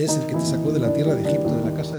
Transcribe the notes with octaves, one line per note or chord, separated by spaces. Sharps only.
D#3 D#4
C4
E3 E4
D#2
D#2
D#3 D4
G3
D#3 D4
D#2
D#3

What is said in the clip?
es el que te sacó de la tierra de Egipto, de la casa